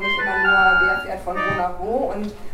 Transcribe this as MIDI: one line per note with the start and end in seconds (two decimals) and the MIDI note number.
0.01 0.18 84
0.19 0.44 71
0.19 0.44 81
0.45 1.00 78
0.45 1.00 80
0.45 1.00 89
1.35 1.57 63
1.35 1.57 74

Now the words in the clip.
nicht immer nur, wer fährt von wo nach wo und